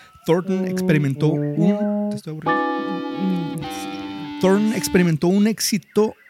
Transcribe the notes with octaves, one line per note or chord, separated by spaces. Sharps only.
F#3
D3
G#3
C#4 D#4 F4 B4 G#5 D6 A6
D4 G5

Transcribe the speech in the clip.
Thornton experimentó un... ¿Te estoy aburriendo? Mm, sí, no te Thornton experimentó un éxito